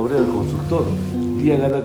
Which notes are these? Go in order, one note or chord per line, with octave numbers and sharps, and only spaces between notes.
B3 F4
D3
F#2
F#3
B3
D3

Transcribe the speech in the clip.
obrero, constructor, día gana